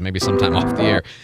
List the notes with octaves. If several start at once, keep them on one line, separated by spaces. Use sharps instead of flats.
B3 C4 G4
A1 E2
D#3 E3 G#3 A#3 C4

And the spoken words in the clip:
Maybe sometime off the air.